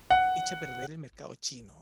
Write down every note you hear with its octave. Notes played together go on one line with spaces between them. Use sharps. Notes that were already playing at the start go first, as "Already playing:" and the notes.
F#5